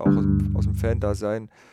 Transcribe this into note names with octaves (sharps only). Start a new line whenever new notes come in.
D2 G2